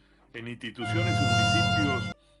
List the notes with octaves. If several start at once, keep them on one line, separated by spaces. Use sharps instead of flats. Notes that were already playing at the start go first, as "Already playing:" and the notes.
F#1 A2 F5